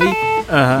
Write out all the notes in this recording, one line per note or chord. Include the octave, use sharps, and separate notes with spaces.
B4
F4
A4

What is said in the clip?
aí Aham.